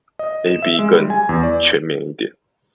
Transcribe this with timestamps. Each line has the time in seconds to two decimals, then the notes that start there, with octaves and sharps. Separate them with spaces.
0.19 D#5
0.46 E7
0.62 E5
0.79 G#3
0.91 G3
1.10 G#5
1.29 E2
1.43 D5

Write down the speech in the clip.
AB 更 全面一点，